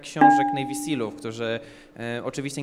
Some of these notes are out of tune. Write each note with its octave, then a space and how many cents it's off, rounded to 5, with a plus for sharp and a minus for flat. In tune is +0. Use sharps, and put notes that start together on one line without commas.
D4 +5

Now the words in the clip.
książek Navy Sealów, którzy e, oczywiście